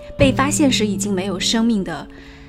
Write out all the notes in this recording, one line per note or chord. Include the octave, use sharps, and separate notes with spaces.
A#2 G3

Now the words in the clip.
被发现时已经没有生命的